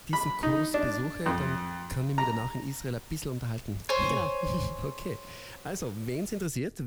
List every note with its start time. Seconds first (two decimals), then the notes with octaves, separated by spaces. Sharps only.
0.13 B5
0.43 D#4
0.74 D4
1.26 F2
2.18 A#5
3.89 C5 C#5 G#5